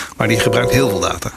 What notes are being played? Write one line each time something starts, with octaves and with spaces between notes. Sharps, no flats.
F#3 F4 G4 A#4 B4 C#5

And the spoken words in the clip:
maar die gebruikt heel veel data.